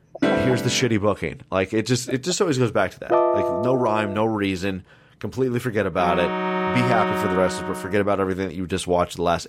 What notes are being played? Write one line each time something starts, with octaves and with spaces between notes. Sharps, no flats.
D3 G3 A3 B3 C4 E4
F4 B4 D#5 E5 A5 D6
F#3 D#4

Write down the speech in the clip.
here's the shitty booking. Like it just it just always goes back to that. Like no rhyme, no reason. Completely forget about it. Be happy for the wrestlers, but forget about everything that you just watched the last